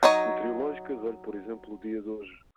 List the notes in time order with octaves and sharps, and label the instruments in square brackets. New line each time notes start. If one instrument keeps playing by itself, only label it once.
[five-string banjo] F#3 D#4 C#5 D#5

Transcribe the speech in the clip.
meteorológicas. Olhe, por exemplo, o dia de hoje,